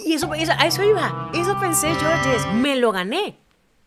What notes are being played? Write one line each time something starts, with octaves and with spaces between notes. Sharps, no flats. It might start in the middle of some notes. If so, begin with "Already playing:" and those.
C#2 F#5
C2 D#3 E3
C2 G4
D2 G2 C#3 G3 C4